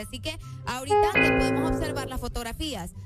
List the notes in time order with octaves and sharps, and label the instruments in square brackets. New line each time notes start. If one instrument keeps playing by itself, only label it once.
[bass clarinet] G#4
[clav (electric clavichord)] A1 G#4 B4 [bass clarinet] C4